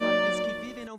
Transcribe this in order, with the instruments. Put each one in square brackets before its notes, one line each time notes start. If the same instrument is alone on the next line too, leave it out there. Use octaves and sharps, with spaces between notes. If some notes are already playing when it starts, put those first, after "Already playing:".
Already playing: [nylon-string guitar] F#3 A#3 D#4 [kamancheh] D5